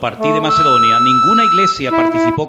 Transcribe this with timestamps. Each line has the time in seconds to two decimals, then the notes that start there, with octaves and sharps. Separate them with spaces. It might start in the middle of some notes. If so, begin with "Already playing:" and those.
0.19 A3
0.50 E6
1.92 E4
2.13 E4